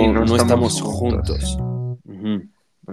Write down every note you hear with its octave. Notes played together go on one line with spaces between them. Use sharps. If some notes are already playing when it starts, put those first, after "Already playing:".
Already playing: C#2
C#4
F#2
F#3
D#3
C#4
F#2
C#2
C#2
F#3
B2